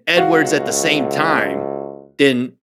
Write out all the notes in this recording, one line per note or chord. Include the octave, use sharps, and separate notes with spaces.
C#2 F#4 F5